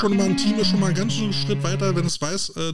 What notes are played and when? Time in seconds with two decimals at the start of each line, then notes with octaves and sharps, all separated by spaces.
0.12 A#3
0.28 C#4
0.44 G#3
0.60 F#3
0.76 D#3
0.93 C#3
1.09 C#3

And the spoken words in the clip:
schon mal, ein Team ist schon mal einen ganzen Schritt weiter, wenn es weiß, äh,